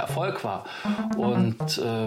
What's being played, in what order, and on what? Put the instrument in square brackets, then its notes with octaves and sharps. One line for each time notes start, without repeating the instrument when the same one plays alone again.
[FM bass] C#3
G#3
A3
A3
G#3
F#3
D#3